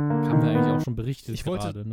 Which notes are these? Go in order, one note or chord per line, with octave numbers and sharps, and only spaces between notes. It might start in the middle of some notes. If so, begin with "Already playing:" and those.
Already playing: D3
A#3
D#3
B3